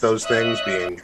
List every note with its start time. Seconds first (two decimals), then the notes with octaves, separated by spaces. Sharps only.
0.23 C#5 D#5 E5 D#6 F#6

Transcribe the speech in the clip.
those things, being